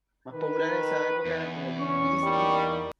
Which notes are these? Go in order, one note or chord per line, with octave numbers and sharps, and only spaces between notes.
D#3 B4
E2
C#4 C#6
G3 A#3 D#4